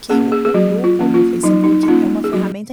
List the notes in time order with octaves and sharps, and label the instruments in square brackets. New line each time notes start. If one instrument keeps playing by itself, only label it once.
[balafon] A#3 C#4 G#4
G#4
G#4
F#3 F#4
F4
A#3 C#4
F4
F#3 D#4
D#4
D#4
A#3 C#4 F4
G#4
F#3 F#4